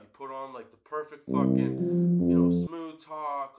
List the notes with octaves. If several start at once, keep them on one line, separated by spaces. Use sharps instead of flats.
C2
F3
F2